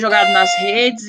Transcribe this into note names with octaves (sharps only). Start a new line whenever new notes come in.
F5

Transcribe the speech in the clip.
jogado nas redes